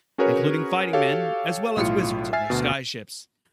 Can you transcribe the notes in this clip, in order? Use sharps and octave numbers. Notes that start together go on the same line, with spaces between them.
C#4 F#4 G#4 A#4 B4 C#5
F#4 G4 A4 C#5 F5
B1 A2 F4 C#7
E5 G#5 F6 A6 C7
D2 B2